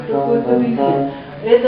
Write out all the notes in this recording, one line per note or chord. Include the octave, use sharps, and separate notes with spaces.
C#3
B2
C#3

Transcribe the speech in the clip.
в другой кабинет. Это,